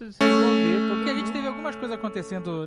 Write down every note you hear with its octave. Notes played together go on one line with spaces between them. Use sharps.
A3 C#4